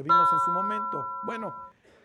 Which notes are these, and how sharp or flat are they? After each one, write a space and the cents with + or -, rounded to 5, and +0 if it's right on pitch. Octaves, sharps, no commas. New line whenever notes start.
C#5 -40 B5 +15 E6 +45